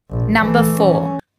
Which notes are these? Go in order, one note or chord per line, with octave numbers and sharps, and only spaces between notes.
A#1
E3 A3
C#4